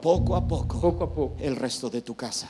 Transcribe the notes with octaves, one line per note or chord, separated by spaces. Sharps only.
E1 A#1 A#3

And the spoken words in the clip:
poco a poco Pouco a pouco, el resto de tu casa.